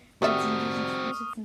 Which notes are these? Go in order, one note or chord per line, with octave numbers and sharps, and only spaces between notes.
G3 C4 F#4 D5 E5 C#6 D#6 F6